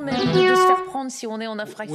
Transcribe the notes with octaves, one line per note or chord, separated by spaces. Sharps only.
B3
G4
E3
F#4